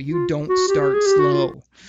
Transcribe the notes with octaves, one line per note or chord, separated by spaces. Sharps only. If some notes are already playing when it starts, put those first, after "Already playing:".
F4
F#4
G4
G4
G#4
G4
F#4
F4